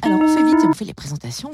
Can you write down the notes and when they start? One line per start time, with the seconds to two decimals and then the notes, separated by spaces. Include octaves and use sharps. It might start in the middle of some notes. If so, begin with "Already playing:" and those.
0.06 D#4
0.21 D#4
0.37 D#4
0.53 E4